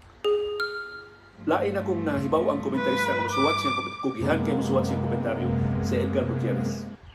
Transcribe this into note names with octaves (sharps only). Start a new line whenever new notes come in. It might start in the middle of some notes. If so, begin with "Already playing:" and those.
G#4
F6
G2 F3 A3
B4
D6
F#2 C3 G#3 A#3 B3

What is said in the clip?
Lain akong nahibaw ang komentarista nga musuwat siyang kugihan kay musuwat siyang komentaryo si Edgar Gutierrez.